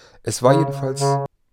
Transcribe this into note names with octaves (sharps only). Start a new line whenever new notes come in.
C#3
C#3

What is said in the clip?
Es war jedenfalls